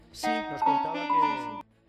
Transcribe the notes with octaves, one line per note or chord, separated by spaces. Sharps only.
D#4 F#5
A5
C#4 A#5
D4
B5
D4 A#5